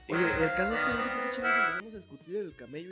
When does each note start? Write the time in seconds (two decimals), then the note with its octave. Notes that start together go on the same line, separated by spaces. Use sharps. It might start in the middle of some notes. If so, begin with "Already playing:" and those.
0.10 D#3 F#3 C5
0.40 F5
0.71 D#3 B3 D5
0.97 B3 C4
1.43 E4 F#5 F6